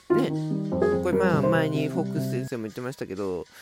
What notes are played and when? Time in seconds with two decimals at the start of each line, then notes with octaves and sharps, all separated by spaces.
0.10 D#3 F4
0.30 D#3
0.51 G3
0.72 F2
0.82 G#4
0.92 F2
1.12 G3 A#4
1.33 C2
1.43 C5
1.54 C2
1.74 C3
1.95 G3
2.16 C3